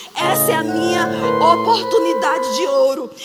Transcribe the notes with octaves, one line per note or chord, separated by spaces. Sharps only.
A2 C#3 D#5
G1 D3 C5 F#5
A#4 B4 C6
C5 B5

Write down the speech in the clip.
essa é a minha oportunidade de ouro.